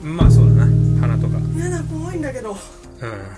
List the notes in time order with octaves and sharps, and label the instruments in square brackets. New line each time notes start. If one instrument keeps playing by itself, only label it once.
[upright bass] A#1 D#3